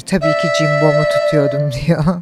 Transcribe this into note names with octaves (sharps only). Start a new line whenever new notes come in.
D5 E5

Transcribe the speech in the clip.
Tabii ki Cimbom'u tutuyordum diyor.